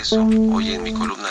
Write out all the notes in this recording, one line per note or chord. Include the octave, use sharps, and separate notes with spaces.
A3